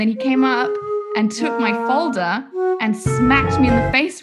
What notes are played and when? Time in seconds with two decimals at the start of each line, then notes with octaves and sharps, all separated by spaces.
0.17 C5
0.34 G#4
1.37 A#3
2.53 F#4
3.06 C3 A#3 A4 C#7
3.24 A1 A#3
3.43 E1 F#2 A#4 G#5
3.67 F#1 C5 E5 B6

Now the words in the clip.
then he came up and took my folder and smacked me in the face